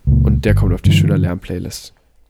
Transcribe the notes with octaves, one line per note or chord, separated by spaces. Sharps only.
C#2 A#2
G1
G2 D3 E3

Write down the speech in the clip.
Und der kommt auf die schöne Lernplaylist.